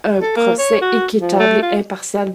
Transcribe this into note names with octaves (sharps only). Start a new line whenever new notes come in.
A4
A#3
C#5
F#4
F3
A3
F4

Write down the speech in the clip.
un procès équitable et impartial